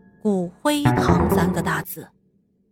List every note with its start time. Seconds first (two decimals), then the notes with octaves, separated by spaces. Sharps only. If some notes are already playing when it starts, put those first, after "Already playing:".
0.85 B2
0.97 F#2
1.08 F2
1.20 E2
1.31 G2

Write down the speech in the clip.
“骨灰堂”三个大字。